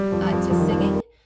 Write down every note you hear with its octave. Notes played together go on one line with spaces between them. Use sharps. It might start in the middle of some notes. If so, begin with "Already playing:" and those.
Already playing: G3
F2
F3
F2
F2 F3
D#3
F3
F2
G3